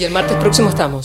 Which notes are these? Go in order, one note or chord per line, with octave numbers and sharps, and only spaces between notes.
D#3 D5
G2